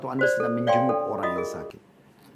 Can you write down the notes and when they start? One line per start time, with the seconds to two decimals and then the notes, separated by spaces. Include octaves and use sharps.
0.19 F#4 C5 D5
0.40 A4
0.67 C#5 D5 F5 G5 G#5 C6
0.89 D4 A4
1.23 F4 F#4 D#5 E5 D#6
1.36 G#4 A#4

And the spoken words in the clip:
atau Anda sedang menjenguk orang yang sakit.